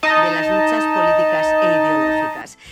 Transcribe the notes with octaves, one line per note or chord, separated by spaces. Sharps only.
D#4 D#5 A5